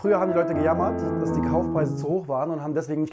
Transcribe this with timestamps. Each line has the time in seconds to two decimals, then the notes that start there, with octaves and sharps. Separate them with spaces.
0.05 E4
0.28 E4
0.53 F2
0.78 A3
1.02 E3
1.27 E2
1.51 E3
1.74 C#3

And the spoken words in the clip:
Früher haben die Leute gejammert, dass die Kaufpreise zu hoch waren und haben deswegen nicht